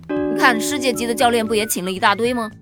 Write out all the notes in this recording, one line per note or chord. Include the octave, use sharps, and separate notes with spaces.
D4 F#4 D5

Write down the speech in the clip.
你看世界级的教练不也请了一大堆吗？